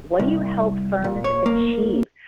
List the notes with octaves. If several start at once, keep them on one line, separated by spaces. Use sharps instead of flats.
C2
A#2
C#5
A#3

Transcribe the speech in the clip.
What do you help firms achieve?